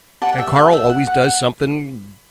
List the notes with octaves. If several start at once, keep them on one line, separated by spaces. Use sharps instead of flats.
G4 B4 D5 F#5 A5
F#5
E5 G5
F#5 A5
E5 G5
F#5
F#5
F#5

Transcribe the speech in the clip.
and Karl always does something